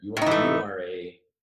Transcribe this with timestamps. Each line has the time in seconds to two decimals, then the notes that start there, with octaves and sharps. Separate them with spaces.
0.17 A2
0.22 D#4
0.26 E3
0.31 A3